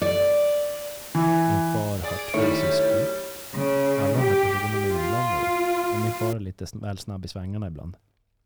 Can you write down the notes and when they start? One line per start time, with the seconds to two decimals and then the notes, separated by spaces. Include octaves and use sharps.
0.02 D5
1.15 E3
2.03 G#4 D5
2.19 D7
2.34 F#2 D#3 F#3 G3 A3 E4 C#5
3.55 C#3
4.20 G4
4.94 F4